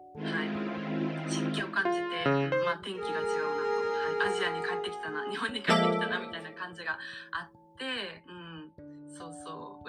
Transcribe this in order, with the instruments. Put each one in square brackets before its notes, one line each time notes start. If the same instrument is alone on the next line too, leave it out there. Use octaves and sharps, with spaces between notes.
[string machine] D#3 G#3 C4 E4 F4
[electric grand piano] F4
C#3
C5
[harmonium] G#4 [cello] A#4
[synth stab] F3 G#3 A#3 A4 E5 D6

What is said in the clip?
はい。湿気を感じて、うん、まあ天気が違うなと、はい、アジアに帰ってきたな、日本に帰ってきたなみたいな感じがあって、うん、そうそう。